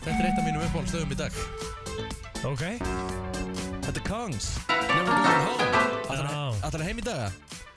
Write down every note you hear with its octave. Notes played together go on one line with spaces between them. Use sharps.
G3 A3 F#5
G#1 F#3
A4
F#2
E4 B4 F5 F#5 A#5
C#5 D5
A#3 D4
D#4 F4 F#4 A4 B4 C5
G#3 B3 G5 G#5
A3 G4 B4 C5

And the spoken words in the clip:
Þetta er eitt af mínum uppáhaldstöðum í dag. Ok, Þetta er Kongs Never Going Home. Ætlar heim í daga?